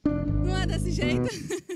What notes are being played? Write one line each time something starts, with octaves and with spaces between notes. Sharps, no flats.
F1 D4
G#1
D#2 B2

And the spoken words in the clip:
Não é desse jeito?